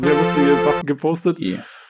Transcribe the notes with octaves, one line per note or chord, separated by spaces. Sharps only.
F3 A4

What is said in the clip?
sehr lustige Sachen gepostet Yeah.